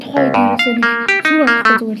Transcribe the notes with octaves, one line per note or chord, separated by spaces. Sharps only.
C#2
G2
F5
A#3
G4
D#4
A#3
A3